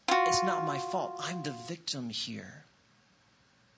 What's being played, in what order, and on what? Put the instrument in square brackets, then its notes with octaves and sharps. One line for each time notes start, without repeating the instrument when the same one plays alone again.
[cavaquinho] F4 F#4